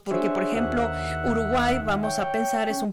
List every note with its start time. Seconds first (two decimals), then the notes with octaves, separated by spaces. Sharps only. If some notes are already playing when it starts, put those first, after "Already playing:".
0.11 D4 F#4 G#4 C5 C#5 E5
0.55 D#2 E5 F#5
2.03 C#5 G5
2.70 C#4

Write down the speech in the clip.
porque por ejemplo, Uruguay, vamos a pensar, es un